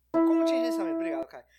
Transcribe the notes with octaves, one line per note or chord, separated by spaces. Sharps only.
E4